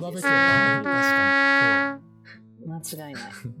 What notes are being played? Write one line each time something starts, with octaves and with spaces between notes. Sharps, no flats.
C#4
C#4